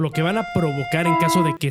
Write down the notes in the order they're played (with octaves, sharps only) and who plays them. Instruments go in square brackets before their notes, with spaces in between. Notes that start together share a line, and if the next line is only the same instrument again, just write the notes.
[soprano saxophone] F5
[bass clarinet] E4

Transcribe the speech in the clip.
lo que van a provocar en caso de que